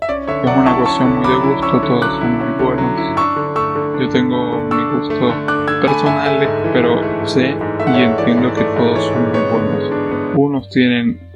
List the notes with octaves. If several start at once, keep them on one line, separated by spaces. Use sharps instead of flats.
E5
C#4 D5
D3 C#5 E5
F#3 D5 F#5
E4 A5 C#6
C#4 A5 C#6
D3
F#3 B5 D6
E4
C#4 C#6 E6
D3
F#3 D6 F#6
E4
C#4
D3
F#3
E4
D4 C#6 E6
D3
A3 C#6 E6
D3
D4
D3
A3
D3
D4 C#6 E6
D3
A3
D3
D4 D6 F#6
D3 E6 G#6
A3 G#5 B5
D3 E5 G#5
A3 E5 G#5
G#2
E3
G#2
A3
G#2
E3
G#2
A3 E5
F#5
C#5 E5
G#2
E3 D5
G#2
A3 D5
G#2
E3 C#5
G#2
B3 C#5
D3
G#3
D4
B3